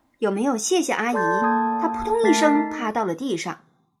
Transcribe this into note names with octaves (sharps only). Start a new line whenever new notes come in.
A4 D5 A5 C6 G6 A6
A#3 A5 D#6 G#6
A3 A#4 A5 A6 B6 C7
D#4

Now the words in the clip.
：“有没有谢谢阿姨？”他扑通一声趴到了地上。